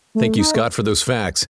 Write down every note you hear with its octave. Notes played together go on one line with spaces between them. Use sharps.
A3
D#4
A3